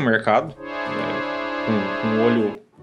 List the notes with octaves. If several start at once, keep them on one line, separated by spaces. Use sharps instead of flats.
D4 E4 G#4 C5 C#5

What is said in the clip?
um mercado é, com, com um olho